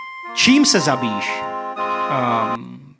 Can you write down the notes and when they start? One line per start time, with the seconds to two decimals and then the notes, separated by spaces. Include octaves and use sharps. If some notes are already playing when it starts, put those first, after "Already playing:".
Already playing: C6
0.24 A#3 F4
0.74 G#3 C4 F4 A#5
1.25 G#3 C4 F4
1.76 G#3 C4 F4 D#6
2.26 G#3 C4 F4